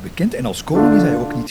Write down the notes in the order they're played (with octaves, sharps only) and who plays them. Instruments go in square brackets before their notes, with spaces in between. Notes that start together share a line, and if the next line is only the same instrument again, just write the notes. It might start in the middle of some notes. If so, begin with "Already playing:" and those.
[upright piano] D3 A3 D4 F4